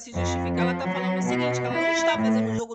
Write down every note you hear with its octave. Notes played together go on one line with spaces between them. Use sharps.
F2
F3
F#3
B2
E4
A2